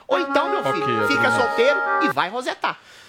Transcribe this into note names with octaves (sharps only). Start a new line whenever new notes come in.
C#4
C#4
G#4
G#4
G#4
A#4
C#4
D#5
A#4
C#4
G4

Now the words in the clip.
Ou então, meu filho, fica solteiro e vai rosetar.